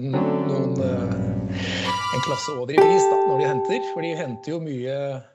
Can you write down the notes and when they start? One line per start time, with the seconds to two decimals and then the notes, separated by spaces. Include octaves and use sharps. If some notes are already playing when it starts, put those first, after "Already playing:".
0.13 D3 F#3 A3 C4 C#4
0.78 A#1 G2
1.84 B5 D6 F6
2.78 G4 A4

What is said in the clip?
noen en klasse over i pris da, når de henter. For de henter jo mye